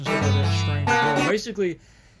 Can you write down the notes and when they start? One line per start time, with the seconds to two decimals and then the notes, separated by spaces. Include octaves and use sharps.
0.06 D#3 G3 A4
0.21 G2 B3
0.43 E3
0.87 A#3 B3 A5 F#6
1.02 A2
1.16 B3 D4 F#4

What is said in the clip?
and stuff like that is strange as well. Basically